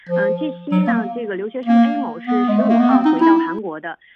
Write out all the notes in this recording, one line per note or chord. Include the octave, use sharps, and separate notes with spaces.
F3
F#3
A#3
A#3
B3
G#3
A3
A#3
B3
C4
D#4
E4